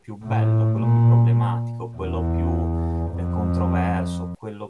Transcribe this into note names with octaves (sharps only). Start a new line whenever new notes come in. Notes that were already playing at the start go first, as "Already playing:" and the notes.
A2
A#2
E2
F2